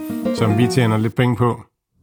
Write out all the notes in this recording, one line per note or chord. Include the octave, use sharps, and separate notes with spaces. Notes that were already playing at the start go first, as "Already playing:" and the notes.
Already playing: D#4
A#3
A#3 C5
F3 A#4
F4
F3 F#4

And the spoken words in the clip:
som vi tjener lidt penge på?